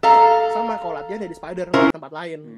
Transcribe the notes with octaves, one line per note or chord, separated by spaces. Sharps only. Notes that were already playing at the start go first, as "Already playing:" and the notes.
A4 F5 A#5
C#4 E4 F4 A#4 C5